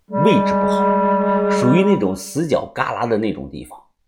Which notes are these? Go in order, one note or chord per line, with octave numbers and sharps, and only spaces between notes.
G3 G#3